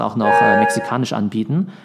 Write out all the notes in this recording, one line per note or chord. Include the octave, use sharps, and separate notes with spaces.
G4 A#4 C#5 G#5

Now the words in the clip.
auch noch äh, mexikanisch anbieten?